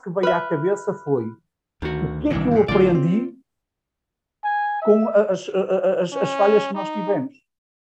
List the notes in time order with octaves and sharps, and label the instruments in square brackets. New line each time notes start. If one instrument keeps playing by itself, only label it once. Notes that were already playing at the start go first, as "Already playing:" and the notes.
[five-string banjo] B4 E5 [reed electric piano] B5 F6 F#6
[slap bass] D2 [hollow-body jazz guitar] D#3 F#4
[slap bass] C2 A#2 [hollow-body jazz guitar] D#3 E3 D4
[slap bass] F#2 A#2
[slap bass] A1 D3 F#3 [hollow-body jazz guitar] F4 D5
[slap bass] C4
[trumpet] G#5
E5
[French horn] C#4
D#4